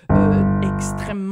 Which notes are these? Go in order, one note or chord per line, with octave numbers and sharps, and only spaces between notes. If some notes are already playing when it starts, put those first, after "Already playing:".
G1